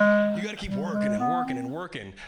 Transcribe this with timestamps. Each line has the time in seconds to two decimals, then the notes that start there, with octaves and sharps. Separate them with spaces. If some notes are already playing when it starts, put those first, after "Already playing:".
Already playing: G#3
0.65 G3
0.92 G#3
1.19 B3
1.46 C4